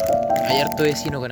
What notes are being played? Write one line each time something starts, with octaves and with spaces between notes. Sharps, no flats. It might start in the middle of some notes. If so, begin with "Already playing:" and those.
Already playing: C#5 E5
D5 F5
E5 G5
F5 A5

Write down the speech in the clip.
hay harto vecino con